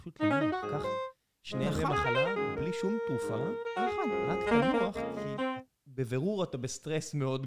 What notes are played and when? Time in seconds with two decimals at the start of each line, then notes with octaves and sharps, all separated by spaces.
0.21 D#4
0.31 C#4
0.41 D#4
0.52 F#4
0.63 G#2 F#3 G#4
0.85 C5
1.50 G#2 F3 G#3
1.88 F#4
1.93 G#4
2.04 A#4
2.15 C5
2.26 A#4
2.36 F#2 D#3 G#3 G#4
2.57 A#4
3.22 G#2 F3 G#3
3.65 A#4
3.77 F#4
3.87 G#4
4.09 F#2 F3 G#3
4.44 G#3
4.51 A#3
4.63 C4
4.74 A#3
4.95 F2 C#3 G#3 A#3
5.17 G#3
5.38 C4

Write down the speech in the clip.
פשוט לנוח. קח שני ימי נכון. מחלה, בלי שום תרופה, נכון. רק תנוח, כי בבירור אתה בסטרס מאוד